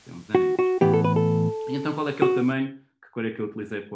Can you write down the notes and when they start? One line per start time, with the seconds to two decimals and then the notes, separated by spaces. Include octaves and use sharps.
0.35 F#4
0.59 F#4
0.81 A2 E3 B3 G4
0.94 A4
1.04 B4
1.16 A4
2.22 F#4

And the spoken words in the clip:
tem uns anéis. E então qual é que é o tamanho, que cor é que eu utilizei para